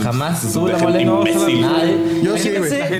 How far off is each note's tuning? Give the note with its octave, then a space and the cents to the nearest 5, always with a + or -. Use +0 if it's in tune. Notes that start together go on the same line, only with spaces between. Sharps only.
F3 +0 E4 +10